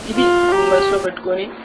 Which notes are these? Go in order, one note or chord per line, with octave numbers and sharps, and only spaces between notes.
F4
G4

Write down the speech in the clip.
ఇది మనసులో పెట్టుకొని